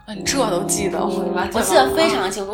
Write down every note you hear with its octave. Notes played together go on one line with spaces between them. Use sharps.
E3 G3 C#4 D4 F4
F#3 G#3 C#4 F4 G4
G#1 B2 D3 G4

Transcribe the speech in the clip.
你这都记得，我的妈我记得非常清楚。